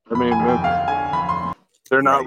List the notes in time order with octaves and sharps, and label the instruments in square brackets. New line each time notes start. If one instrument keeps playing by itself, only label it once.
[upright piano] F1 B5
G#5
F2 C3 D#3
G5
D2 F5
D3 G#5
F1 B5
C6